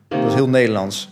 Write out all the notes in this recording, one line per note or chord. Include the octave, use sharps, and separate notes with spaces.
C3 D#3 A#3